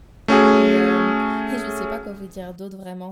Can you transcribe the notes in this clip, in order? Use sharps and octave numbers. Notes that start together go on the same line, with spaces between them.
A3 C#4 F#4 G#4